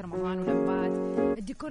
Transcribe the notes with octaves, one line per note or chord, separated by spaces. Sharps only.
F#3
A#3 C#4 G#4
F#3
A#3 C#4 G#4